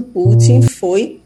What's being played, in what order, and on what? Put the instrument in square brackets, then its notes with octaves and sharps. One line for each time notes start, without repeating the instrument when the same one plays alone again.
[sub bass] A#2